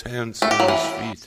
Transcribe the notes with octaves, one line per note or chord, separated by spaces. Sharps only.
A3
G4
F#3
E3